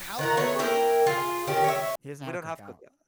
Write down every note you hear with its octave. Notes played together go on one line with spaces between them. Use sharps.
D#3 F#5 A#5
A3 B3 C#5
A#3 E4 A#4 G5
F4 G#4
D#3 C#4 G4
C#5 E5